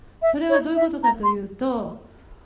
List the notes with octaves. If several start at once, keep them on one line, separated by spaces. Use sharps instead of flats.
E5
C#5
E5
A#5
C6